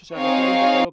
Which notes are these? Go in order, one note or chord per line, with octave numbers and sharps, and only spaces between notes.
C4 D#4 G#4 C#5 F5